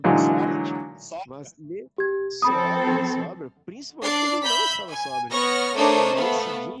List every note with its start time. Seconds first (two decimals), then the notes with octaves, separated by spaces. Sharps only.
0.04 A#2 D3 E3 F#3 G#3 D#4
1.98 G4 G#6
2.42 F3 C4 A4 B5 D#6
4.03 D4 D5 C7
4.43 E5 B5 G6 B6
4.90 G#5
5.31 B3 C#5 C#6 F6 A#6
5.76 A3 D4 D#4 A#4 C5 C#5
6.14 A3 B3 F5